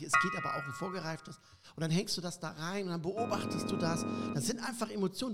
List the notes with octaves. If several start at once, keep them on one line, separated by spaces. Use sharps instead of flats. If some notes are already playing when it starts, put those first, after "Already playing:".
C#6 D#6 F6 A#6 B6 D#7
F1 G#2 A#3 D#6